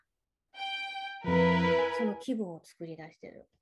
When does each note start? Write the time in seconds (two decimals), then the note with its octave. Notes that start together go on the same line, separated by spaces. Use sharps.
0.57 G5
1.24 F2 F3 E4 A#4 B4
1.79 G#5